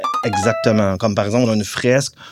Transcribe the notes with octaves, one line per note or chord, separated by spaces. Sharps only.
D6
D#6
F5
G#5
E5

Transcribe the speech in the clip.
Exactement. Comme par exemple, on a une fresque